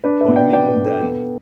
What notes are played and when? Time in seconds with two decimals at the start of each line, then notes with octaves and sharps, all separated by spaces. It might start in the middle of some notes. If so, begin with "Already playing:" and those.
0.04 D4 B4
0.20 B4 E5
0.28 B2
0.36 D5 G5
0.52 B3 D5 G5
0.69 B4
0.77 B2
0.85 A4
1.01 B3